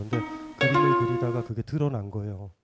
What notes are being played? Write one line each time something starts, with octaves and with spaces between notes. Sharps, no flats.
D#4
C#5
F4